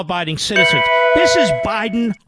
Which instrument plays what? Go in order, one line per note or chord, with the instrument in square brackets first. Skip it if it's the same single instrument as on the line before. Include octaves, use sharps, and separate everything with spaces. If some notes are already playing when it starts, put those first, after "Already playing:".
[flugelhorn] B4 [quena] E5 [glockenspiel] G6 C#7 F#7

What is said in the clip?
abiding citizens. This is Biden